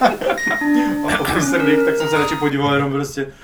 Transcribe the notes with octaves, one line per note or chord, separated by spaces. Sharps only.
A#6
D4
D6
C#4
A#4
A#5
D#6